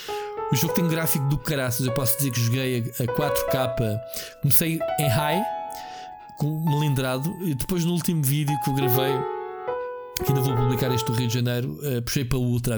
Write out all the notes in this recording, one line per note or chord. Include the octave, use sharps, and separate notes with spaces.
G#4
A4
B4
C#5
B4
B4
C#5
E5
E5
F#5
E5
A5
G#5
A5
G#5
F#4
G#4
A4
B4
F#4
G#4
A4
G#4
A4